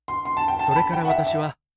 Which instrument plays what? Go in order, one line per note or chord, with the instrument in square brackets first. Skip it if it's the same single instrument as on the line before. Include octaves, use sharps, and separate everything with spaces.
[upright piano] C6
C6
A5
G5
A5
A5
B5
G5
F#5
E5
E5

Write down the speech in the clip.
それから私は、